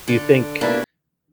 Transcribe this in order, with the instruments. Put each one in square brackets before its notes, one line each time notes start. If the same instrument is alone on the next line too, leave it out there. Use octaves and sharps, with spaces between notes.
[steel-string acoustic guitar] D3
[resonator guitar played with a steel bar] B2 E4 G4 [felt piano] A#3 B4 [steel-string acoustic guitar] D4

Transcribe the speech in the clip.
Do you think